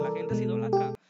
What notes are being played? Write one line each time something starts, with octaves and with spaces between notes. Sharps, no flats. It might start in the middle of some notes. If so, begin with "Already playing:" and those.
Already playing: C3 E3 G3 A4 A#4 D5
B2 G#3
G4